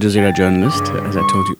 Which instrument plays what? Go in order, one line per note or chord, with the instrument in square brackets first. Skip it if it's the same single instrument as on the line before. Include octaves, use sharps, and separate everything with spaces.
[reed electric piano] G5 A6
[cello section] G2 C#3 [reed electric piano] D6
[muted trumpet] C#6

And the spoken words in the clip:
Jazeera journalist, as I told you